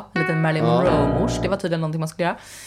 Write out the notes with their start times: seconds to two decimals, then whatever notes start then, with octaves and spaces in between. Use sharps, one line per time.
0.16 F#4
0.86 A#1 B2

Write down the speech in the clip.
En liten Marilyn Ja. Monroe-mors. Det var tydligen någonting man skulle göra.